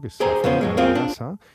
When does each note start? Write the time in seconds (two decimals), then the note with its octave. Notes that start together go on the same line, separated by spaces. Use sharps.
0.20 G4 G#4 C5 A#5
0.44 C#3 F3 B3 C#4 C5
0.61 A2 F#3 G#3
0.77 A#3 C4 F4 G#4
0.95 D4